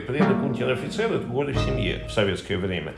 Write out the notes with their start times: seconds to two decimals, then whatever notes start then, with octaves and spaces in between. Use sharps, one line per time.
0.19 E3 F#3 G3 A3 A#3
1.53 G#1 D2 A2 D#5 E7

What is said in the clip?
Предок унтер-офицер– это годы в семье в советское время.